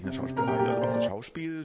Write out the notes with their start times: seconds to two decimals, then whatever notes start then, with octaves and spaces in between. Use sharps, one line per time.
0.03 C3
0.20 C3
0.37 A#2 A#4 A#5
0.48 G4 G5
0.53 A3
0.59 G4 G5
0.70 A#2 D5
0.81 C5
0.87 A#2
0.93 D5